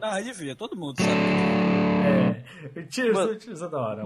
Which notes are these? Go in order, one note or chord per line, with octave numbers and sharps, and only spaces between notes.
F#3 A3 D4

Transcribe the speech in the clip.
Ah, devia, todo mundo sabe que devia. É. O Tierzu, Mano, o Tierzu é da hora.